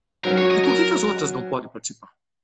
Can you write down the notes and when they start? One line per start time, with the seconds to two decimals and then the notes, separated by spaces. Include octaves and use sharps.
0.24 F#3 C#4 F#4 A#4
0.38 C#5
0.51 D#5
0.64 A#4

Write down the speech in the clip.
E por que, que as outras não podem participar?